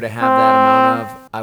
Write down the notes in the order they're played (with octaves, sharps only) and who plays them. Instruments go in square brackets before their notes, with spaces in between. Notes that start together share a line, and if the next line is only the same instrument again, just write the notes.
[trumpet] C4